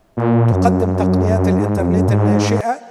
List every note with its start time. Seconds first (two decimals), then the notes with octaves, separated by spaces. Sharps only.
0.17 A#2
0.52 F#2
1.59 G#2
1.77 F2
1.94 F#2
2.08 A#2
2.12 G#2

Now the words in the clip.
تقدم تقنيات الإنترنت الناشئة